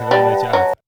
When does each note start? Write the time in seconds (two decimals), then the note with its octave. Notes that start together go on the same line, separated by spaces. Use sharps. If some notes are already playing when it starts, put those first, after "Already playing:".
Already playing: B4 D#5 F#5 A5
0.11 G3
0.53 F#3